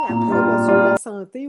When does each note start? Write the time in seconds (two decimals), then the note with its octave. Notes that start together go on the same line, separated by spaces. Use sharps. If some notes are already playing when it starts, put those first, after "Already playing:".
Already playing: A#5
0.09 A#2
0.28 G3 D4 F4
0.48 A#2
0.67 G3 D4 F4